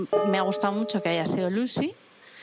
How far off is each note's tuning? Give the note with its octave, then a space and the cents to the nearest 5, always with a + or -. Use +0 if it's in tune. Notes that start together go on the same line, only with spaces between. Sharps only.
G#4 +30 D5 +45